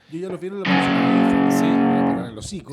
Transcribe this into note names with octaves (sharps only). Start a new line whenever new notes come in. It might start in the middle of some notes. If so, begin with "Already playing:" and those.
F#2 C#3